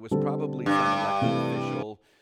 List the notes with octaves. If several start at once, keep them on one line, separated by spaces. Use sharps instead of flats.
D3 G3 C4 A4
G2
C3 E3 A3